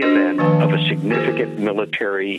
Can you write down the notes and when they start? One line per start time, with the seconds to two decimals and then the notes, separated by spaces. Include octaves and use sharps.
0.02 D4 F#4 G4 A#4 C5 D#5
0.38 D#3 F3 A#3 B4 F5 A5
1.10 A#3 E4 F#4 G#4 A#4 C5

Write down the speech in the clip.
event of a significant military